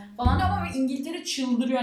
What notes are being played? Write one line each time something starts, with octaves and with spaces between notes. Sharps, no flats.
F#2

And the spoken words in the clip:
falan diyor ama İngiltere çıldırıyor.